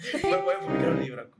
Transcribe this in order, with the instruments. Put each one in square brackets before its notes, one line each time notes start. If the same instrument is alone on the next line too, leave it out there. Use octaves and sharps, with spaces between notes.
[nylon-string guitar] G4
[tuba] C2 [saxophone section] C#3 D#4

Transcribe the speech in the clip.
voy, a publicar un libro.